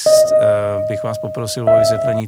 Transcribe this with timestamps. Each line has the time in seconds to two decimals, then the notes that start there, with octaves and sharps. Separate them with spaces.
0.06 D#5
1.67 E5